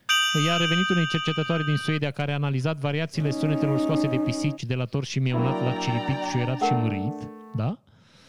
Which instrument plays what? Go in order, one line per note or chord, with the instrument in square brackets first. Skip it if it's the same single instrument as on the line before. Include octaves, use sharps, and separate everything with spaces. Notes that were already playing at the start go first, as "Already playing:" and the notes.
[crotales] D#6 G6 D7 F7 F#7
[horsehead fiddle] C#4 D#4
[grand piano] F#3 A#3 E4 [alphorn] D4 [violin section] D5 G5 A#5
[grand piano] A3 [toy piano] A#4 F#5 A5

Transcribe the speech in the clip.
i-a revenit unei cercetătoare din Suedia care a analizat variațiile sunetelor scoase de pisici de la torș și mieunat la ciripit, șuierat și mărit. Da?